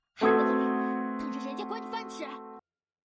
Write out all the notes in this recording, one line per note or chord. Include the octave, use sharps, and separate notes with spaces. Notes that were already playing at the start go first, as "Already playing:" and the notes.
A3 C4 F#4 B4 D#6 G#6